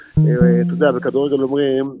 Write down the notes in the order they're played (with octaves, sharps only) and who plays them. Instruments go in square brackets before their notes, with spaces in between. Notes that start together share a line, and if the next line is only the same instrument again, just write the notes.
[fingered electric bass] D#3
F3